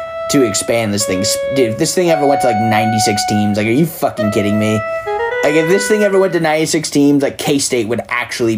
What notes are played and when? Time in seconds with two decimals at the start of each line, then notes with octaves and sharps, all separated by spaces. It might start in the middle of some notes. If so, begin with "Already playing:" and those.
Already playing: E5
1.00 C#5
2.08 F#5
4.18 D#5
4.23 E5
5.06 G#4
5.19 A#4
5.31 B4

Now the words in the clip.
To expand this thing, dude. If this thing ever went to like ninety six teams, like, are you fucking kidding me? Like, if this thing ever went to ninety six teams, like K State would actually